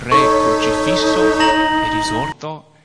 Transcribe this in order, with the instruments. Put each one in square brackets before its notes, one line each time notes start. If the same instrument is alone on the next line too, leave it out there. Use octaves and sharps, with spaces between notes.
[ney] D#4 [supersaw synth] A4 C#5 B6 [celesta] C#6
[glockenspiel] A#5 A#6 F#7